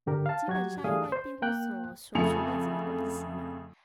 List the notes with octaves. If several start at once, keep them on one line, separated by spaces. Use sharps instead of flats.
G2 D3 G4 A#4
F5 A5
F#3 F#4 G4 G#6
E3 G3 A3 G#4 F5 D#6
C5
A#3 G5 F#6
F2 C#3 A3 G#5 C#7 F7